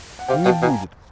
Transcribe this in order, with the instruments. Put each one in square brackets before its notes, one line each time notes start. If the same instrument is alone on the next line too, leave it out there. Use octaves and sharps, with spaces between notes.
[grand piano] F#5
[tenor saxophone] C3 [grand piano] F5 G5
[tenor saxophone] B2 [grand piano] G5 A5
[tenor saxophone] B2 [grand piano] G#5 A#5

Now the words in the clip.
не будет.